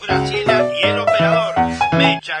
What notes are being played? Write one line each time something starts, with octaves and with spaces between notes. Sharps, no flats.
C#2 F#4
G#4
B2 E5
D5
G#2 D5
E5
E3
E5
E2 F#5
G#5
C#3 E3
G#5